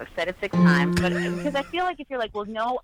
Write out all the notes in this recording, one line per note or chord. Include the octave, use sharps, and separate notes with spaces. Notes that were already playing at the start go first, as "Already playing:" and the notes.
F3